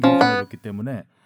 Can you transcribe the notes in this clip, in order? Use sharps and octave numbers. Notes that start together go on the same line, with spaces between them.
F3 C#4
B3